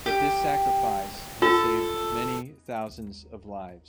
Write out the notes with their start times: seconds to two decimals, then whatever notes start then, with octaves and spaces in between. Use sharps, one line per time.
0.06 G4
1.42 F4 A4